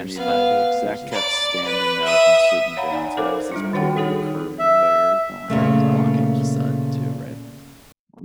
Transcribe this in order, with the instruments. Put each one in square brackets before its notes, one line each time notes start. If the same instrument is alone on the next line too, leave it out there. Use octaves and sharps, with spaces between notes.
[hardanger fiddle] B3 F5
[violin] D5
B4
E5 D#6
[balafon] C#5 F5 F#5 A#5 B5
D#4 D5 F#5 G#5
A4 A#4 C5 C#5 F5 D6
G3 D4 F4
D#3 F#4 C#5 F#5 G5
D#4 G#4 A4 C#5
[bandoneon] E5
[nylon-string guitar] A#2 C#3 A3